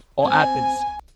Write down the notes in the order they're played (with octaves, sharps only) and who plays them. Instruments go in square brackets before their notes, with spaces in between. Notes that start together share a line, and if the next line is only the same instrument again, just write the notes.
[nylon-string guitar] C4 [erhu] G#5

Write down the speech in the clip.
oo aad badisay